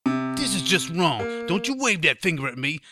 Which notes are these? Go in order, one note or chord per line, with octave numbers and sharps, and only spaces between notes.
C3
A#3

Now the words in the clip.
This is just wrong. Don't you wave that finger at me.